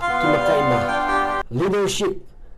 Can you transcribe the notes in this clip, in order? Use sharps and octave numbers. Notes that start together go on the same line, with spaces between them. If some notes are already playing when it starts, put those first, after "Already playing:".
Already playing: F4 F5
B3
G3
G3
B3
F4
D4 G5
F4 G4 G5
G3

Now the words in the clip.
kimakai na leadership